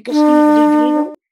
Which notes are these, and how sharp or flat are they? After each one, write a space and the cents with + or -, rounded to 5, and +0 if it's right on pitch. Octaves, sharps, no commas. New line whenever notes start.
D4 +40